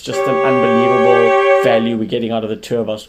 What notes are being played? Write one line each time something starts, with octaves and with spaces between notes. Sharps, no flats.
G4 C#5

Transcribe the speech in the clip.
just an unbelievable value we're getting out of the two of us.